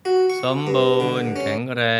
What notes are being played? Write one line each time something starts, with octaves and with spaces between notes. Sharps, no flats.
F#4
C#6
G2
D3
C#4